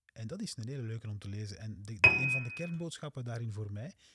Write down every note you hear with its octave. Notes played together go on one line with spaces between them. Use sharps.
D#7